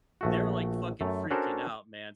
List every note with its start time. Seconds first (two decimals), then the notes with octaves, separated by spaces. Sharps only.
0.21 A#1 A3 F#4
1.01 F#2 A3
1.30 C#4 D4 F#4 A4 A#4 C5